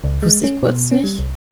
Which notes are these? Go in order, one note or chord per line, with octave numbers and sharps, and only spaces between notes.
C#2
G#3
C#4
B2
C#4
G3
C2